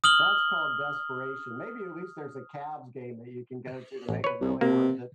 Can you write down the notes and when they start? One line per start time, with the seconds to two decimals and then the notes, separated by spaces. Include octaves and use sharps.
0.04 D#6 F6 F#7 G7
4.09 A1
4.24 B4 C#5
4.41 C2
4.61 C3 A#3